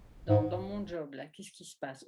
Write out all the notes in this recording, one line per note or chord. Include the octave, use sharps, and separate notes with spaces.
G#2